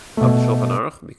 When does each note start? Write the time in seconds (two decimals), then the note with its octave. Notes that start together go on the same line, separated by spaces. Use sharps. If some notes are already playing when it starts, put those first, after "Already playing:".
0.17 B2 A3